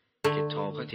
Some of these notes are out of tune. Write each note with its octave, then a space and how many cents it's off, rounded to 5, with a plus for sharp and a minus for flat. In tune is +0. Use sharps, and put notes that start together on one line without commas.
D3 +20 A3 +0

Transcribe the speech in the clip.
که طاقت